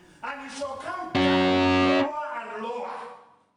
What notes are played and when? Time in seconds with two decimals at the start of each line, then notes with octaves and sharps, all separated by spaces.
1.15 C#4 F#4